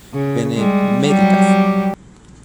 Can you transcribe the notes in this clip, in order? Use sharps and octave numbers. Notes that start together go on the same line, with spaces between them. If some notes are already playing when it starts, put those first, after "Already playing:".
C#3
G3 G#3
F#3 G3 G4